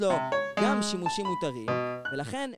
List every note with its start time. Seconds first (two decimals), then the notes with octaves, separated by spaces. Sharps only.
0.10 C3
0.32 C#5
0.57 G#3
1.06 A5
1.25 B5
1.68 B2
2.05 F#6